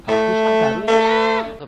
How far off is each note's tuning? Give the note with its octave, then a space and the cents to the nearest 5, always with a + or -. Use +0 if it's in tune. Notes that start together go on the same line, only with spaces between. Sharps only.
A3 +0
A3 +25